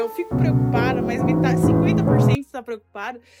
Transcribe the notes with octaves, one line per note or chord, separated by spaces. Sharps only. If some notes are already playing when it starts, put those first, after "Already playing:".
Already playing: A4
C#2 B2 F#3
A1 A2 F#3 G#4
G#1 G#2 E3 F#4
A1 A2 E3 G#3
E1 E2 C#3 G#3 C#4